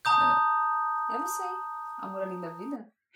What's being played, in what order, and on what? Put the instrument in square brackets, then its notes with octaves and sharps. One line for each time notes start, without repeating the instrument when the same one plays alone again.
[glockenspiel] A5 A#5 D#6 G6